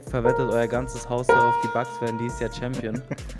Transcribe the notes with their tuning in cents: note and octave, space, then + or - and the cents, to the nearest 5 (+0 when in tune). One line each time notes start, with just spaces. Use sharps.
A#4 +0
A#4 +15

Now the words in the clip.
verwettet euer ganzes Haus darauf, die Bucks werden dieses Jahr Champion.